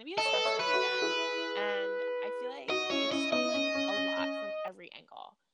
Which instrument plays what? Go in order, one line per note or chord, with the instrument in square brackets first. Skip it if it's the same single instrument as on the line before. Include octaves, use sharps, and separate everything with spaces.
[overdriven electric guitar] A4 [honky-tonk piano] D#5
[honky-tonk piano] C#5
B4 D#5
C#5 E5
[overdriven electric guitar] B4
[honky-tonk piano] F#4 A4
E4 G#4
[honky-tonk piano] D#4 F#4 [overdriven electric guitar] D#5
[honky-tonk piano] C#4 E4 [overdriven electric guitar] C#5
[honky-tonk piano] C#4 E4 [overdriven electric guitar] D#5
[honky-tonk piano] B3 D#4 [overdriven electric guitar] D#5
[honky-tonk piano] C#4
C#4
C#4
C#4